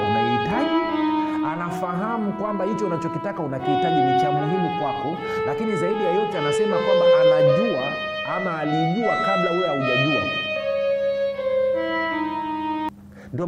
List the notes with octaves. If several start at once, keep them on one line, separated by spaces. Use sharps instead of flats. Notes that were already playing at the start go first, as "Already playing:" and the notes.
Already playing: G#4
E4
D#4
D#4
F#4
E4
F#4
G#4
A4
A4
G#4
A4
C5
D#5
E5
F#5
E5
D#5
D#5
C#5
C5
E4
D#4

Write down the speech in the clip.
unaihitaji anafahamu kwamba hicho unachokitaka unakihitaji ni cha muhimu kwako. Lakini zaidi ya yote anasema kwamba anajua ama alijua kabla wewe haujajua ndio